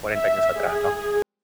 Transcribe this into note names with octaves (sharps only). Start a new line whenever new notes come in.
E5
G#4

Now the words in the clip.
40 años atrás, ¿no?